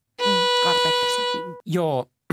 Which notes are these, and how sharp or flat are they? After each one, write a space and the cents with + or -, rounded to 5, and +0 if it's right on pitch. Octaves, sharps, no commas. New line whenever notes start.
B4 -10